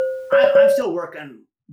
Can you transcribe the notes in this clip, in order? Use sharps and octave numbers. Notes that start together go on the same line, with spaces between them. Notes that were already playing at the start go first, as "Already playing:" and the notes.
Already playing: C5
C#5
D5
C#5